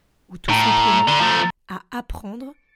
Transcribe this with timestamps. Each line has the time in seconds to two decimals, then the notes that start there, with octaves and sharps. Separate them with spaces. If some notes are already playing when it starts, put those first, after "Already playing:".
0.49 A2 A#5
1.08 D3
1.21 F3 A3